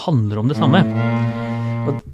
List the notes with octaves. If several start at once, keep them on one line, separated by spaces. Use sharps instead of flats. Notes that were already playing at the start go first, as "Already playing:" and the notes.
A2
A#2
A#2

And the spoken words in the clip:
handler om det samme. Og